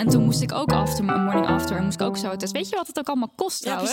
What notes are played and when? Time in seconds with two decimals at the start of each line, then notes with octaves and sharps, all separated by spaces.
0.06 C2 B2 D3 D#3 C4
0.68 D#2 B4 C5 G#5 A5
1.09 G4 F#5 D6 E6 F#6
1.32 E4 B4 C#5 G#5
1.48 E2 E3 C#5 A5 F6
2.00 G3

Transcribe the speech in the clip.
En toen moest ik ook after, een morning after en moest ik ook zo test. Weet je wat het ook allemaal kost Ja, trouwens?